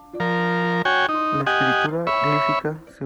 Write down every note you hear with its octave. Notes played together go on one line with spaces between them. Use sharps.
F3 A#4
F#4 C#5 G5 G#5
D#4
G4 D#5 F#5 G#5
C#5 E5 B5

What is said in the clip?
La escritura glífica se